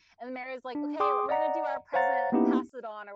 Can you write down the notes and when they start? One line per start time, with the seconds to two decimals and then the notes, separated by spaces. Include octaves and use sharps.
0.75 D4
1.00 G#4 G5 C6 D6 D#6
1.29 D5 D#5 F#5 A#5
1.94 C5 C#5 F5 F#5 A#5 A6
2.32 A#3 B3 C#4 D#4 E4 G4